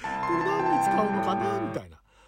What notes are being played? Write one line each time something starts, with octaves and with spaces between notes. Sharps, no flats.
C2 A5
C6
E3
A5
C3 G5
A5
G5
G3
A2
A2